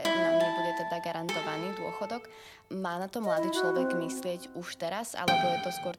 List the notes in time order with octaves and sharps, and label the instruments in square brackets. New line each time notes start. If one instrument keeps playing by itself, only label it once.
[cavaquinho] E4
A5
A4
[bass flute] D#5
E4
F#4
C4
[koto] G5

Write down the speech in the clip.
nám nebude teda garantovaný garantovaný dôchodok. Má na to mladý človek myslieť už teraz, alebo je to skôr